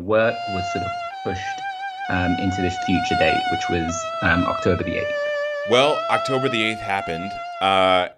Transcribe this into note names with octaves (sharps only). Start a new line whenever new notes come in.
F5
G5
F#5
F#5
E5
D5
E5
F5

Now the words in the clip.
work was sort of pushed um, into this future date, which was um, October the 8th. Well, October the 8th happened, uh,